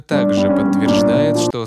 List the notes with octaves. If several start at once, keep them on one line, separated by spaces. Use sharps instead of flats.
G2 D4
G3
C#4
G2
A#2 D4
A#2
F3